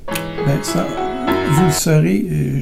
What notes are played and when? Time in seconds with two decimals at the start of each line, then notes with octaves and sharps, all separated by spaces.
0.08 G#2 E3 C#5
0.38 G#4
0.68 E4
0.97 F#4
1.27 F#2 F#3 E4
1.57 F#4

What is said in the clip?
Ben ça, vous le saurez,